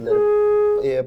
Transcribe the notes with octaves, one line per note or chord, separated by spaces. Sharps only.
G#4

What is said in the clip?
dilerim. Ee,